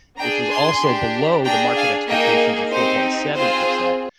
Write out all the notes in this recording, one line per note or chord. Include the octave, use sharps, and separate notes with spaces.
D4 G#4 G5 A#5
G#5 C6
D4 G4
D4 G#4 G5 A#5
F5 G#5
A#3 D#4 G#4 D#5 G5
C4 D#4 G4 C5
C4 F4 G#4 C5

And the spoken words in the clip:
which was also below the market expectations of 4.7%.